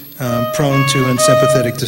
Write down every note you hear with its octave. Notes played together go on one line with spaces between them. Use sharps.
D#5
C#5
D#5